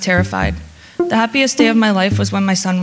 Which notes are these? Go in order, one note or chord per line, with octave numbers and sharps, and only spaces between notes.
G2
D#2
F4
D4
G#2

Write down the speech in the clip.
terrified. The happiest day of my life was when my son